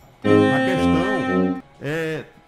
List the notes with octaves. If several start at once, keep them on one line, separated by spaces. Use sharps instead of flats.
G#2 C4
F2
F#2